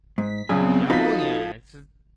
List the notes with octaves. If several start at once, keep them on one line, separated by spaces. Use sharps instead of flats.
G#2 B6
A#1 F#2 C#3 B3 C4 G#4
F3 D#4 F#4 A4 B4 D#6 B6